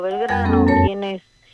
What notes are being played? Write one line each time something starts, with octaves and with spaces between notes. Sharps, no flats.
F#5
F2 G3 A#4 G5 G#6 A#6
A3 B3 C#4 A4
F#2 A#2 A#4 C#5 A5